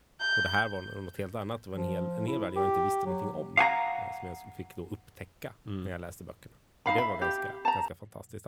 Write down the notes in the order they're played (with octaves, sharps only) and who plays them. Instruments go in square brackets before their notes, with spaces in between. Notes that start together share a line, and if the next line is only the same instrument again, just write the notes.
[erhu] G6
[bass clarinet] F3
E4
G4
F#3
[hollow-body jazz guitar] F5 F#5 G#5 A#5
[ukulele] D#4 F4 F5 B5
E5 B5
G4
A5 A#5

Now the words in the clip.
Och det här var något helt annat. Det var en hel, en hel värld jag inte visste någonting om. Eh, som jag fick då upptäcka Mm. när jag läste böckerna. Och det var ganska, ganska fantastiskt.